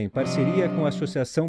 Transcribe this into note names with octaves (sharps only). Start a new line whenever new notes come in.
C3 F3 F#3 D4 D#5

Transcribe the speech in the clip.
em parceria com a Associação